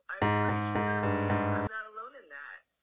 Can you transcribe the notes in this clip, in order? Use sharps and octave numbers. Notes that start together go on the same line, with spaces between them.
G#2
G#2
G#2
G2
G#2